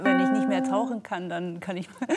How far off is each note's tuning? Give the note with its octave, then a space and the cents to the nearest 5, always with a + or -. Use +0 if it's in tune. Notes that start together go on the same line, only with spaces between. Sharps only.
C4 +0 C5 +35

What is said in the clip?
Wenn ich nicht mehr tauchen kann, dann kann ich,